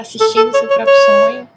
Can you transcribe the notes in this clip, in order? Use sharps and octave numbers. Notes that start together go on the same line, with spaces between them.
A4
A4
C#5
C#5
C#5